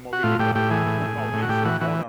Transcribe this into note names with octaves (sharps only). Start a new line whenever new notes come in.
F#4
A2 F4
A2 G4
A2 G4
E3 G#4
A2
A2
A2
A2
F#4
A2 G4
E3 F#4
E3 F#4